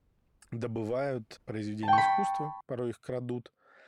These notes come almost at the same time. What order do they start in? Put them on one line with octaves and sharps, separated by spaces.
A5 G5 C#6 B5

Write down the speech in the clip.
добывают произведения искусства, порой их крадут,